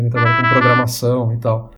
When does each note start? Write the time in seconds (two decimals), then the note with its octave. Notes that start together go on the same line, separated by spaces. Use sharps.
0.16 D4
0.25 E4
0.43 E4
0.61 D4